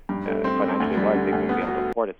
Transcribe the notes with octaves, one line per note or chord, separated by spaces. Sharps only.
G2
A3
C4
C4
D2
G3
D3
D2
B3
F#4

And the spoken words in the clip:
and financially wise, they wouldn't be able to afford it.